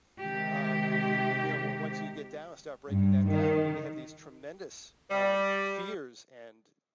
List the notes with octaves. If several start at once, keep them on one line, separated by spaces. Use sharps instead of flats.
C3 D#3 G#3 G4
G2
D#3
G3